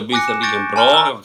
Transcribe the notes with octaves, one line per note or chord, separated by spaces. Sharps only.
G#5 D6 F#6 A#6 C#7
E7
C#6 G6 A6 A#6 D7
G#5 A5 C6 F6
A#5 E6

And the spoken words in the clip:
visserligen bra, jag